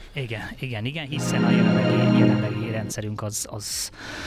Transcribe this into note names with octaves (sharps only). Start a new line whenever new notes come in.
B2 F3 G#3 D#4 F6